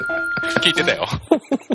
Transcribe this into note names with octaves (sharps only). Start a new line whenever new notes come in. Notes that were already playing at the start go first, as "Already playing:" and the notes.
Already playing: F6
E4 E5
E4
E4
F3 F4